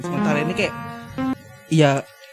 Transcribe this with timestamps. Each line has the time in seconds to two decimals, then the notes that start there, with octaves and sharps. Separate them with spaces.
0.04 F3
0.17 G#3
0.30 A#3
1.18 C4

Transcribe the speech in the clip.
Sementara ini kayak ya